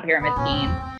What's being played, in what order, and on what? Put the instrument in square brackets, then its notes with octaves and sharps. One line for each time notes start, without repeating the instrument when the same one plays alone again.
[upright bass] A#2 [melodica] B3
[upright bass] A#2 [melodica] C#4
[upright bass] A2 [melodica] C4
[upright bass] E2
[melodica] C4